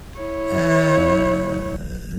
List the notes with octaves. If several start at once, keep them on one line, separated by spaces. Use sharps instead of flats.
E4 C#5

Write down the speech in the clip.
آه،